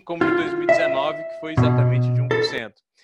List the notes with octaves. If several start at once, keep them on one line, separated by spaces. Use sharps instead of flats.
F4
E5
B2
A4